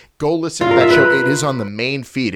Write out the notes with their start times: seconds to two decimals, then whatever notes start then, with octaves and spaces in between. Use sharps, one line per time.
0.61 F4
0.71 A#4
0.81 E5
0.90 B4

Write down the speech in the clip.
Go listen to that show. It is on the main feed.